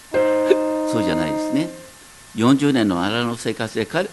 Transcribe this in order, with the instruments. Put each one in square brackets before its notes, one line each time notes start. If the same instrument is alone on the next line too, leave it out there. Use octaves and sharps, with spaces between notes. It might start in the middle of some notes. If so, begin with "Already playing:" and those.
[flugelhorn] D#4 [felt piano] C5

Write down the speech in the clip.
そうじゃないですね。40年の荒野の生活で